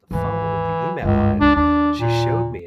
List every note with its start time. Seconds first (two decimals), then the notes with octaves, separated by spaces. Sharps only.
0.11 G#1 D#2 E3
1.02 G1 C#2 G#2
1.41 C#2 D4
1.56 D#2 D4
2.00 A#2